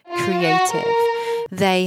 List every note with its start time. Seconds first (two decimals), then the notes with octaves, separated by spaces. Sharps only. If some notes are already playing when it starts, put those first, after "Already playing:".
0.11 F4
0.41 F#4
0.72 A#4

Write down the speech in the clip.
creative. They